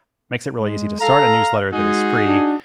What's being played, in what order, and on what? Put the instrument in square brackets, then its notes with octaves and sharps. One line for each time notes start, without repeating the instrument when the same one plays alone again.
[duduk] G#3
[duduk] A4 [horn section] F5 A#5
[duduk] G#3 [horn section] D#4 F#4 G#4
[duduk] D4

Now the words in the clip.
makes it really easy to start a newsletter that is free,